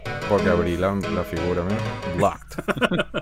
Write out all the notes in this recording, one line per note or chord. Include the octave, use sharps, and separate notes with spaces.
B2 D3
C#3 E3
E3 G#3
E3 G#3
C#3 E3
A2
C#3
B2
C#3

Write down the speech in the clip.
Porque abrí la, la figura, mira. Blocked.